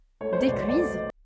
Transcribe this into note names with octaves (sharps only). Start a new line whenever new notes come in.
A3 C#5
C5
C#5
B1 D5
D5
A3 D#5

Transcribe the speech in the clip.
Des quiz,